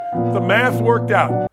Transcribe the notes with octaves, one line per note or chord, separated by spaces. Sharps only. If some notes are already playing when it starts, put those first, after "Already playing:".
Already playing: F5
A#2 F3 B3
A#2 F3 B3
B2 F#3 D4 F#5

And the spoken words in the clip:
The math worked out.